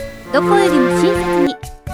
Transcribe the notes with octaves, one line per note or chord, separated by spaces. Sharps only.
F3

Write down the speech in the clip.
どこよりも親切に